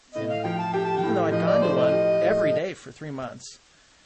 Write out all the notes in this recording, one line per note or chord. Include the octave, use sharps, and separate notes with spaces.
A2 D#5
F5
F3 G5
A5
G4 G5
A5
G5
A2
F3 D#5
D5
A2 C5
D#5
G4
A2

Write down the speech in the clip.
You know, even though I'd gone to one every day for three months,